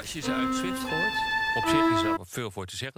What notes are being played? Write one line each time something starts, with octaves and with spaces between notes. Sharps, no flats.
C4
A5
E4